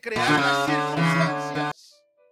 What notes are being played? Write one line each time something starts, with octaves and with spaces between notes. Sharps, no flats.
A#2
D3
C#3
D3
C#3 E3
E3
D3
D3